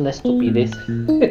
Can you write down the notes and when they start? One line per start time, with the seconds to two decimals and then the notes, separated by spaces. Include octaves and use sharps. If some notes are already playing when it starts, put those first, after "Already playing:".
0.25 B3
0.47 A2
0.72 F#6
0.88 A#2
1.08 D#4